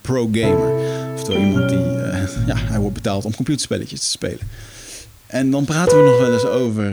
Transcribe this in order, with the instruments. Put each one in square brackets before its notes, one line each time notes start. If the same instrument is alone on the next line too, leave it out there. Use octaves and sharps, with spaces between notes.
[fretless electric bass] C3 [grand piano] E4 A4
[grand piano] G3 D7 G7
[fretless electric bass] B2 F#3 [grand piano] C#4 F6
[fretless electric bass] G#1 A#2
[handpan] B4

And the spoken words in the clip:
pro-gamer. Oftewel iemand die, ja, hij wordt betaald om computerspelletjes te spelen. En dan praten we nog wel eens over